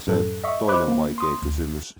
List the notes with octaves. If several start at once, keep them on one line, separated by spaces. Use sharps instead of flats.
F#2 A2 A4 F#6
D#5 E5 C#6 B6
C5 D#5 B5 D6 F#6
A#3
C6 D#6
D2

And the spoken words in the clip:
se toinen vaikea kysymys,